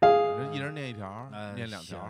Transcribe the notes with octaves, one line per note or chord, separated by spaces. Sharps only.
G#4 F5